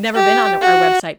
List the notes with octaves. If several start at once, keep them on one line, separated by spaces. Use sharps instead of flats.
G4
F#4